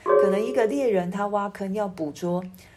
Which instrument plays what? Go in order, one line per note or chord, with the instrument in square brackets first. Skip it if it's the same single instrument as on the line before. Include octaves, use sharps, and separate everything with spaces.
[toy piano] F#4 G#4 C#5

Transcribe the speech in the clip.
可能一个猎人他挖坑要捕捉